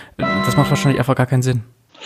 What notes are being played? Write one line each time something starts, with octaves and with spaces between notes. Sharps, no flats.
D#3 G3 F#4 E5 C6 B6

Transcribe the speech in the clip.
Das macht wahrscheinlich einfach gar keinen Sinn.